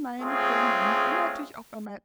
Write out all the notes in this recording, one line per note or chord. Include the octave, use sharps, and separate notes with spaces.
G#3 A3 C4 C#4 F4 G#4